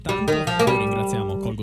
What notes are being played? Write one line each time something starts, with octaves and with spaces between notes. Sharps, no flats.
G3
D#3
F3
A#3
G3